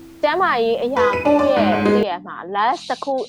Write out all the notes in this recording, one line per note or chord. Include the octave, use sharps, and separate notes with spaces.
B4
D#7
D4
D5
G#2
G#2
G#3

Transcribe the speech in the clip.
ကျမ်းမာရေးအရာကိုယ့်ရဲ့သိရမှာ last တစ်ခု